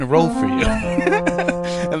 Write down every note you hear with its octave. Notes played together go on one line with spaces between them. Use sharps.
C4
A#3
C4
C4
A3
F3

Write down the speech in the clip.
a role for you. and